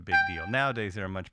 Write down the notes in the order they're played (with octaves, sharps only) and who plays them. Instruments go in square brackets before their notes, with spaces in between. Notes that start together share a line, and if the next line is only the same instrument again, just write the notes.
[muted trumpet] G5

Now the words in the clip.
big deal. Nowadays, they're a much